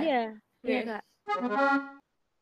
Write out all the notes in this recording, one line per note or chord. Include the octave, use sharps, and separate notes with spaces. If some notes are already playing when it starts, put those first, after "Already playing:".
G#4
F#3
B3
G#3
C#4